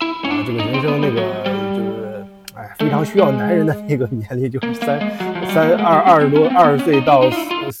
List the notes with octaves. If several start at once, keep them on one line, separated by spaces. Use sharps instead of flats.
E4
C#4
D4
D#4
C4
B3
G3
F#3
G3
A3
G#3
G#3
A#3
A#3
G#3
F#3
F3
F#3
G3
A#3
A3
G#3
G3
C#4
C4
C#4
B3
C4
B3
C#4
D#4
D4
D#4
F4
E4
F4